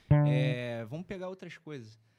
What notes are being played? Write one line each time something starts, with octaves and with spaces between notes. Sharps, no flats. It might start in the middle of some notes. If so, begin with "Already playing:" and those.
D3